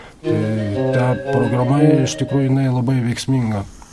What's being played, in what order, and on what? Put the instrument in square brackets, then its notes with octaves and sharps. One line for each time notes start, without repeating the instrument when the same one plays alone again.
[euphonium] D#3 [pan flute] F4
[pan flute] C#5
D#5
[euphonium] C3 [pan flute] C#5
[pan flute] C#5
C5
C#5
[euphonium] C#3 [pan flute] C5
[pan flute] C#5
D#5
[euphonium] D#3 [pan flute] C#5
[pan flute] C#5
D#5
C#5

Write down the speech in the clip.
Tai ta programa iš tikrųjų jinai labai veiksminga.